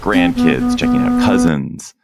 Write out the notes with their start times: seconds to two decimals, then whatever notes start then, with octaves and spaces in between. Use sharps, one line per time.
0.13 C4
0.36 B3
0.59 B3
0.81 B3